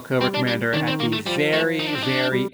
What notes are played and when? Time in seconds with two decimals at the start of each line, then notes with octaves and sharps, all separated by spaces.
0.20 G3 C4
0.34 D4
0.47 D4
0.73 D#3 D4
0.87 C4
1.00 A#3
1.13 A3
1.26 F3 G3
1.53 A3
1.79 D#4
1.87 D4
1.95 C4
2.03 D4
2.32 G3